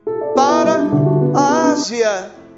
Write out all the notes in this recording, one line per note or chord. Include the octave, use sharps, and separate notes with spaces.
A4
D5
B3
E4
G3
D4
D3
F#4
B3
D4
B3
D4